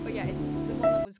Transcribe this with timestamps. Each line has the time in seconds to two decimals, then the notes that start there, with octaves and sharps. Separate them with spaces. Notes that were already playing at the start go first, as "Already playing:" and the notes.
Already playing: D2 D3 E4
0.09 C4
0.24 D2
0.39 D3
0.54 E4
0.69 C4
0.83 E5